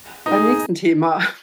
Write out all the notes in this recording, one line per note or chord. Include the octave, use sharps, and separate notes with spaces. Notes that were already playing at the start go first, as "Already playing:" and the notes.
D#4 G#4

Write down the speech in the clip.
beim nächsten Thema.